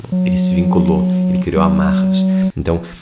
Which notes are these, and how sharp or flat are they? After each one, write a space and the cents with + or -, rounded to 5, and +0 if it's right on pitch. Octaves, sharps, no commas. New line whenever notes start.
F#3 -20
F#3 +35